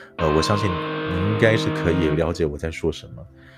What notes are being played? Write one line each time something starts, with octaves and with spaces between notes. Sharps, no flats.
D#3 C5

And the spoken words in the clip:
呃，我相信你应该是可以了解我在说什么。